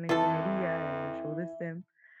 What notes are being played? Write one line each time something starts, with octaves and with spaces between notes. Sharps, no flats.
F2 E3 F4 A4 E5